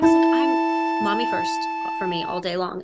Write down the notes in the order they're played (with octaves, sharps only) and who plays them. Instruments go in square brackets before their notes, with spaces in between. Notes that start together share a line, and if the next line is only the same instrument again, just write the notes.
[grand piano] E4 [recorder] A5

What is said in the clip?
was like, I'm mommy first for me all day long,